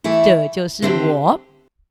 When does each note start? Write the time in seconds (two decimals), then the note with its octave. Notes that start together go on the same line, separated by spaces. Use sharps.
0.04 E3 A3 E4
0.82 D3 C4 E4 G4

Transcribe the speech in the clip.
这就是我。